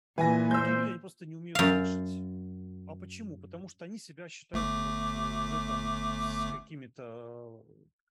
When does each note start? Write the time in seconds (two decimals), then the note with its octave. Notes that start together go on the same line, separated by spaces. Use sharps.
0.18 A#2 E3 B4 G#5 A#6
0.51 C5 E6 G6
1.55 F#2 F5
4.53 G1 A3 D6